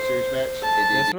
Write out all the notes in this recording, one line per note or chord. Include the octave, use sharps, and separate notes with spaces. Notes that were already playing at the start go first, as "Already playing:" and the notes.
Already playing: C5
A5